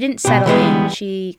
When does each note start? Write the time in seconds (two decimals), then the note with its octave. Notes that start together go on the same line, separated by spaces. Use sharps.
0.25 B2 G4
0.46 E3 G3 G#3 B3